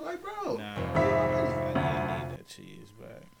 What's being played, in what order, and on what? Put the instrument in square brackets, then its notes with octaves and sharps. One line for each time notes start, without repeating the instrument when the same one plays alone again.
[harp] F1 F2
[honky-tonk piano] G#1 E5
D2